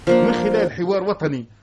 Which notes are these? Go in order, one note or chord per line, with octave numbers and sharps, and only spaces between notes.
F3 A#3 D4